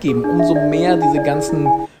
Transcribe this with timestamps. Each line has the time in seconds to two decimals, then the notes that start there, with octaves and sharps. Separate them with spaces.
0.08 G#4
0.24 D4
0.39 E5
0.56 D5
0.71 G#4
0.87 E4
1.02 G#5
1.17 D5
1.34 G#4
1.49 E4
1.66 G#5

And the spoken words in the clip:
geben, umso mehr diese ganzen